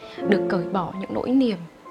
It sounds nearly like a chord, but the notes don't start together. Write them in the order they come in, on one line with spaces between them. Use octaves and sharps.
F4 C#4 F3 A3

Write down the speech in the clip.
được cởi bỏ những nỗi niềm,